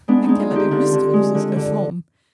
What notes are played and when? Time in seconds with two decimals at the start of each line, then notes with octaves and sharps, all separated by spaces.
0.08 G#3 B3 D4
0.24 G#3 C4 D#4
0.39 F4 G#4
0.51 D3 D#4 G4
0.71 D3 D4 F4
0.93 D3
1.13 G#3
1.35 D3
1.56 D3